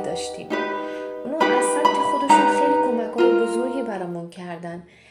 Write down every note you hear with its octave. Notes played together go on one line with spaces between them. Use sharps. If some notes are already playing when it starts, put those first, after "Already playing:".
Already playing: D#4 G4 B4 F#5
D#4 G4 B4
D#4 G4 B4 B5
B5
D#4 G4 B4 A#5
F4 A#4